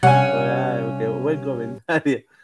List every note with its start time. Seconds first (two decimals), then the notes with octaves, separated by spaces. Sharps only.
0.03 G2 C3 G3 C#4 F#5 G#5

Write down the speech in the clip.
porque buen comentario.